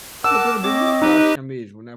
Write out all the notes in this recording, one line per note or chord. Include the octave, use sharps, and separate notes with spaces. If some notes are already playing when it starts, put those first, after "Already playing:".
A#4 F#5 A5 D6 E6
C4 C#5 D#5 D6
D#4 G4 B4